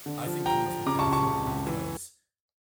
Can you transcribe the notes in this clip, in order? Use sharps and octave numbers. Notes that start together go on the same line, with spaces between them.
D3
F3
F3 G5 A#5
F3
C#3 A#5 D6
A5 C#6
C#2
A5 C#6
C#2
C#2
E3